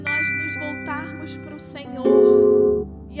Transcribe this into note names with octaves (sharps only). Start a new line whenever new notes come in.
F#6 B6 D7
A#3 C4 F#4 G#4 A4 C5